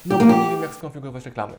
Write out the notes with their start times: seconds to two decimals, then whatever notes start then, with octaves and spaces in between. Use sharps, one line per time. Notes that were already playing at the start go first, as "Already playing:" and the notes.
0.10 G4
0.20 A#3
0.29 G4